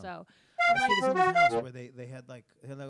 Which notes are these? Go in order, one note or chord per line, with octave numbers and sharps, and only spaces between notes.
F5
G5
B5
C4
F#4
F5
A#2